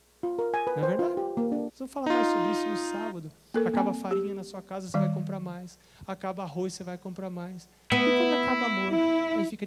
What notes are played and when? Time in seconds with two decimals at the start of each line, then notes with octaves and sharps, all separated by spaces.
0.23 F4
0.39 A#4
0.54 G#5
0.67 B4
0.83 C5
0.99 F4
1.17 G4
1.37 A#3
1.52 D4
2.06 D#4 F4
3.54 A#3 A4 A#4
3.73 A#3 C4 G#5
4.11 G4
4.94 D#3 G3 D5
7.92 B3 E4
8.89 E4